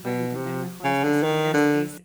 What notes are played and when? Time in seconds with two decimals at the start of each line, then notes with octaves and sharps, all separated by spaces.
0.05 B2
0.35 C3
0.84 C#3
1.04 D3
1.23 D#3
1.54 D3